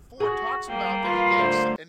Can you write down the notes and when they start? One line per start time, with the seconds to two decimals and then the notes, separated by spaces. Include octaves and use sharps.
0.20 F#4 G#4
0.68 G3 A#3 G5
1.03 F4 B4
1.38 D3 A3 C5